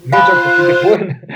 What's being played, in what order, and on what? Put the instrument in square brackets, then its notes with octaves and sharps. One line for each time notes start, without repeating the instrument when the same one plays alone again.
[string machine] F4 C5 [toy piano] F5 G#5 B5 [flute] F#6